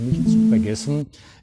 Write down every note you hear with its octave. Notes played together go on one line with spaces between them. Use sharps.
E3
B3
A3